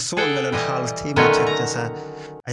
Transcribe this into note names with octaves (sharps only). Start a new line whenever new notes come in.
G#4 A4 F#5 G5
E3 G3 D#5
D3 D#3 F#3 A3 B3 C#4
A#5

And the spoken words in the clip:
såg väl en halvtimme och tyckte så här, "Ja,